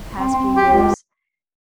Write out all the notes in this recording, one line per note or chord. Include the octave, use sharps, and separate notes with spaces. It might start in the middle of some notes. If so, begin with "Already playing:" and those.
C4
C4
G4
C#2